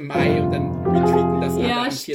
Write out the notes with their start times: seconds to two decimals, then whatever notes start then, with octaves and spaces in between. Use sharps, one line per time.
0.14 G1 F2 C3 F3 F4
0.85 F2 C3 F3 G4
0.95 F4
1.03 G#4
1.13 G#4